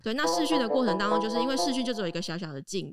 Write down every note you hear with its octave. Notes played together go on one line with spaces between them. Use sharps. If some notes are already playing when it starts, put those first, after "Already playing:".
E3
F3
E3
D3
E3
E3
E3
F3